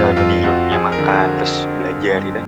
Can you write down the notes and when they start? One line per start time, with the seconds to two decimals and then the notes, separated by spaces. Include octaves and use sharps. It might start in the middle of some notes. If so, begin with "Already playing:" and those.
Already playing: F2 F4
0.16 F2 F4
0.44 F2 F#4
0.72 F2 G#4
0.92 A#4
0.98 D3
1.13 F#4